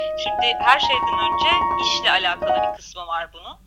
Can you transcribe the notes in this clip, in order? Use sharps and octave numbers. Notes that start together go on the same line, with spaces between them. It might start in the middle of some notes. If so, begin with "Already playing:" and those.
Already playing: D#5
G#5
F#5
G#5
A#5
C#6
A#5
C#6
A#5
C#6
A#5
C#6
A#5
C#6
A#5
D#5
F#5
G#5